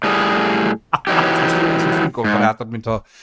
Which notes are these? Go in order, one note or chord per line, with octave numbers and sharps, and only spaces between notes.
A2 G3 G#4
E3 F#3 D#4 G4
G#2